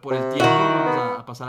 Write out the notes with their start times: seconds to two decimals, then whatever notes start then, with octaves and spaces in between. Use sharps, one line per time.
0.10 C3
0.40 D#3 E4 F#4
0.59 E4
0.86 B3